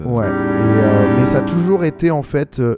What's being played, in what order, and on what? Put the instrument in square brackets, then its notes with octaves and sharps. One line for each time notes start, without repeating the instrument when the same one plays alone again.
[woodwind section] E2 A2 G3 C#4 D#4 G4